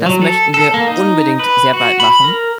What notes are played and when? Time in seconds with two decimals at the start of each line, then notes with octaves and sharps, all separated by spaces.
0.06 F#3
0.22 A4
0.54 A4
0.74 A#3
0.87 D#4
1.39 B4
1.73 F#4
2.00 B5
2.24 A#4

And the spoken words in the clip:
Das möchten wir unbedingt sehr bald machen.